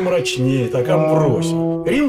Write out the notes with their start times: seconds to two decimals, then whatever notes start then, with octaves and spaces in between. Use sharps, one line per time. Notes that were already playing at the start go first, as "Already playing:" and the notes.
Already playing: F#4
0.86 D#3
1.33 E3
1.80 F4